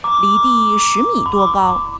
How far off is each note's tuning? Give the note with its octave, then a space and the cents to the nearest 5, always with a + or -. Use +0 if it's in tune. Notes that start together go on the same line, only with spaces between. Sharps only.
A#5 +10 D6 -5
B5 +45 D6 +0